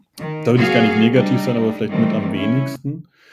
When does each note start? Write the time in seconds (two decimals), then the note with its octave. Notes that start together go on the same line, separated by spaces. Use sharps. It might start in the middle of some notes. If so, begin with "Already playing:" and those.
0.19 D#3
0.57 F#3 A#3 B3 F#4 G#4 F5
1.15 G3 D4 D#4
1.90 D#3 E3 G3 A3 C4
2.34 C#4 E4